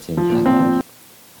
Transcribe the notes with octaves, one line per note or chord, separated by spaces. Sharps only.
F3
A#2
F3 C4
F3